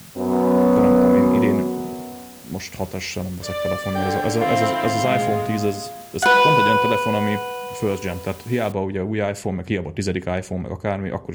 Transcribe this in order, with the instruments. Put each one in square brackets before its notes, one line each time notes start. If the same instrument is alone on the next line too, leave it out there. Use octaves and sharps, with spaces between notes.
[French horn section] F#2 B3
[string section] D5
[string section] D3 [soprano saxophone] G5
[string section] D#3 C4 E4 [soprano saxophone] F4
[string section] A#2 G#3
[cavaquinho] B4 F#5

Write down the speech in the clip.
de nem tudom, én idén most hatással nem veszek telefon, mert ez, a, ez, a, ez, az, ez az iPhone 10, ez, ez pont egy olyan telefon, ami first gen, tehát hiába ugye új iPhone, meg hiába a tizedik iPhone, meg akármi, akkor